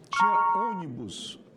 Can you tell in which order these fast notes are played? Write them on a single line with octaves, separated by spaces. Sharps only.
C#6 F6 A#5